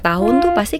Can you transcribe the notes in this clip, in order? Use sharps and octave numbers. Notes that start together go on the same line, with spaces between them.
F4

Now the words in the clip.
tahun tuh pasti